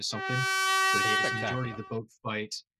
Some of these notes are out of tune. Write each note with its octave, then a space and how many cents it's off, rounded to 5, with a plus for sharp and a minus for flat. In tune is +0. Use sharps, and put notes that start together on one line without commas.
G4 -45